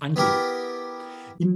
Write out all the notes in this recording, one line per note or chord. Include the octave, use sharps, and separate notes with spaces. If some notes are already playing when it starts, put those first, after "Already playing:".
B3 E4 G4 A#4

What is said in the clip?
angelegt. In